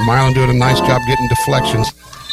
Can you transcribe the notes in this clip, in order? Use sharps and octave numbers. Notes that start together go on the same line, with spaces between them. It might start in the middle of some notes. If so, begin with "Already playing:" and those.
Already playing: A#5
E2 C#3 F3 G#3 A5
D2 C#3 F3 A3